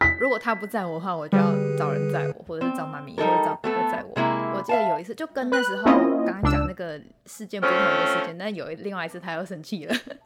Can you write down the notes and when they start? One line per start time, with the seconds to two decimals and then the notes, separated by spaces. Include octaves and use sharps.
0.01 B6
1.32 D3 G3 G#4 B4
2.61 C4
3.18 G3 D#4 A4 A#4
3.64 A3 B3 A4
4.16 C3 G#3 A#3 E4
4.69 E5 F5 A5
5.52 B4 F#6
5.85 A#3 C4 C#4 E4 F4 D#5
6.43 C#2 D4 E6
7.63 F3 A3 C4 C#4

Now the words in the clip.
如果他不载我的话，我就要找人载我，或者是找妈咪，或者找哥哥载我嘛。我记得有一次，就跟那时候刚刚讲那个事件不是同一个事件，但有一另外一次他又生气了，